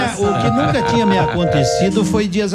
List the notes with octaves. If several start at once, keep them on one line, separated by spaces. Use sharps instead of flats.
F5 G5 D#6
A#4 A#5
A#4 C5 D#5 F5
F3 G3 D#4